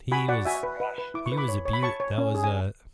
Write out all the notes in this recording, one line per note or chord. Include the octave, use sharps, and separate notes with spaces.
F#4 G#5 B5
F#4 D5 F#5
F#4 E5 G#5
B4
B4
B4
E4 D6
C#6
B4
B5 D6
C#5
C#5
B5
C#5 A5 C#6
C#5
C#4
G#4
G#5